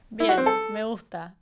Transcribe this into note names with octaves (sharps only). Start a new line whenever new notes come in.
E4
F#4
C4
A4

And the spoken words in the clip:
Bien, me gusta.